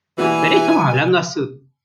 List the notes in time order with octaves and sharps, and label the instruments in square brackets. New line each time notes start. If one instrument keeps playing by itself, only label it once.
[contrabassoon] B2 [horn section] E3 [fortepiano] G3 A#3 F#4 [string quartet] G#5